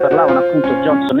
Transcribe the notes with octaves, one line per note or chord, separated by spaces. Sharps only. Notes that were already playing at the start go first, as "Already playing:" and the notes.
Already playing: F#4 C5
F#4
F4
C#4
C#4